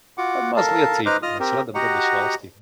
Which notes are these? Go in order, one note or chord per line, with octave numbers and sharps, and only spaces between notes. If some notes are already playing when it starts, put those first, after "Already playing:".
F4 F#4 F#5 D6
A4 A#4 F5 A5
D#4 B4 C5 D#5 D6 F6
F4 D#5 D#6 F6
C4 G4 A#4
F#4 G4 D#5 F#5 A#5